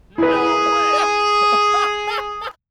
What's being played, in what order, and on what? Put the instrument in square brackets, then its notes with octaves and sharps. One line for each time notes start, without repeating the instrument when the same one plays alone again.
[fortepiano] E4 B4 [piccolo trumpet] G#4